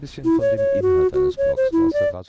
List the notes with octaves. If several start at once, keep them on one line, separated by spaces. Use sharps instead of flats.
E4
C#5
C#5
F#4
F#4
C#5
C5
E4
D5